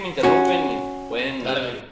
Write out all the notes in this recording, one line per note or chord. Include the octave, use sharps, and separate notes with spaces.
C#4 F#4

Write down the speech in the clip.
me interrumpen. Pueden Dale,